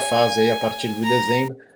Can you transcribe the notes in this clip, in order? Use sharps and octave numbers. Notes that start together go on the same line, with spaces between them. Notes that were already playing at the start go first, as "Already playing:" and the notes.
Already playing: G#5
A#5